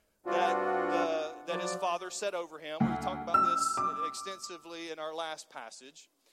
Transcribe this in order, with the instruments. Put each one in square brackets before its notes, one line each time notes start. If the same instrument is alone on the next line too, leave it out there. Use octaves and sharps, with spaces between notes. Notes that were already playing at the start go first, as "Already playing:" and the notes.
[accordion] G2 C4 D4 F4 F#4
F3 F#3 D5
[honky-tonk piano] D2
E6
D6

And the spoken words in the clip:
that the, that his father set over him. We talked about this extensively in our last passage,